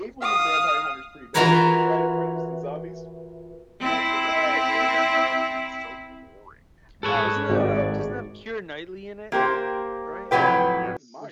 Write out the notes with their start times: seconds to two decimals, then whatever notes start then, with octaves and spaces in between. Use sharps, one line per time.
0.22 F5 D#6
1.34 E3 F4 F#4 A#4 B4 C#5
3.80 C4 E4
7.03 G#2 G#4 A4 B4 C#5
7.50 G#1 F#4 D5
9.32 A#3 G4 A#4 C5
10.31 F2 A2 F3 F#3 B4 G5